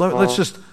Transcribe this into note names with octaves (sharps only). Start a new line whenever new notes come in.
B2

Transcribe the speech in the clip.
Let's just